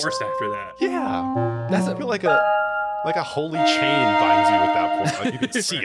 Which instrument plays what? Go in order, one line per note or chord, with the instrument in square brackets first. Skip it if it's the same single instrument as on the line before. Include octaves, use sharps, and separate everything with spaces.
[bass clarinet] C5
C4
A#2
F#3
[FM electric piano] D#5 G#5 F6
[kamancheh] D#4 F5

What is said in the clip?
divorced after that. Yeah. That's I feel like a like a holy chain binds you at that point. Like you can see it.